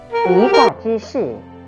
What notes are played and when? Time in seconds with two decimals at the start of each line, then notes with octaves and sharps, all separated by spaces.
0.13 A#4
0.25 F#4
0.39 G4
0.53 A#4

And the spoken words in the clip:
一卦之势，